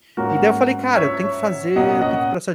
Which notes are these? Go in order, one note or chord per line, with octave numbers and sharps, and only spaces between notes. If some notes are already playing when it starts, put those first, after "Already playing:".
G#2 F#3 A#3 C#4 F#4 A#4
C#5 E5
B2 A#3 C#4 D#5 F#5
D#5 F#5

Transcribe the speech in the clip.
E daí eu falei, cara, eu tenho que fazer, eu tenho que ir para essa